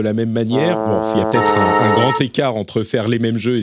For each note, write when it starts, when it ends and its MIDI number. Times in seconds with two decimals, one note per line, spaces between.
0.52 1.32 45
1.34 2.08 44
1.34 2.17 69
1.34 2.17 82